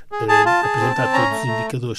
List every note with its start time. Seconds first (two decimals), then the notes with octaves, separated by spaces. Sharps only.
0.12 G#4
0.29 G#4 A5
0.45 F4 A5
0.63 G#4
0.80 C4
0.97 C4
1.13 C#4 A#5
1.30 A3
1.47 A3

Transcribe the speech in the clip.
eh, apresentar todos os indicadores